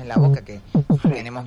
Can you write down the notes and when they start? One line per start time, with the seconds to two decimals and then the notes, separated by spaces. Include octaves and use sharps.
0.16 C#3
0.75 C#3
0.90 C#3
1.05 D3